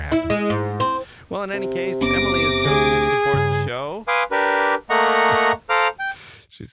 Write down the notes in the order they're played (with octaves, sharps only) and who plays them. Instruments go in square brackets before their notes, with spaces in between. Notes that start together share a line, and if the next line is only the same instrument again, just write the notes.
[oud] E4
G#3
G#2
C4
[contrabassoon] C3
[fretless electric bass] F#1 B3 C#4 [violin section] D6 A#6
[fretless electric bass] D2 D3 [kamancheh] G#4
[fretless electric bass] G2 C#3
[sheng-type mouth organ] B4 F5 G#5 C6 D6 D#6
D4 G4 A#4 B4
A3 A#3 D#5 F#5 A#5 C#6
A4 C5 F5 A#5 D6 F6
G5